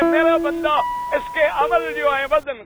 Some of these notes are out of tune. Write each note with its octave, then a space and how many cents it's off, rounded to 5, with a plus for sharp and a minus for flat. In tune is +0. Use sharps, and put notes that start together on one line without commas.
E4 +25
B5 -20
A#4 +10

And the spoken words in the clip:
میرا بندہ اس کے عمل جو ہے وزن